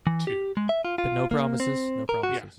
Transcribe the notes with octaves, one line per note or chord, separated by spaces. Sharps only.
E3
G4
G#3
E5
F4
F4
A#3
C4
A#4
F#4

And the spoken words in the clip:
two. But no promises, no promises.